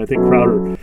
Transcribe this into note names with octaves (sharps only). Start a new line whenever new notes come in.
B2 F#3 C#4 E4 A4